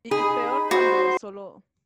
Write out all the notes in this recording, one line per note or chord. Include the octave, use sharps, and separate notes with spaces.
D#4 G#4 B5
F#4 C5